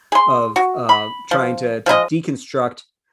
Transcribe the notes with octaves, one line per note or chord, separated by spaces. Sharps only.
G#4 C6
F#4
B5
F3
F3 G#3 E4 D#5